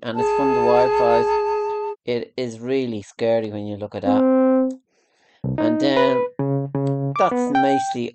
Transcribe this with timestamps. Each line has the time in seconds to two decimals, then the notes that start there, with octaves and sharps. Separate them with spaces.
0.17 G#4 A5
4.07 C4
5.44 C2
5.58 D#4
5.97 B4
6.39 C#3
6.75 C#3
7.16 D6
7.31 B3
7.55 G5